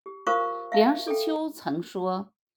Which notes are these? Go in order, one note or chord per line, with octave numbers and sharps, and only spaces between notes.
G4
F4 A#4 C5 F5 C#6 D#6
E5 F5 A5
A4 G5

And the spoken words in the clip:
梁实秋曾说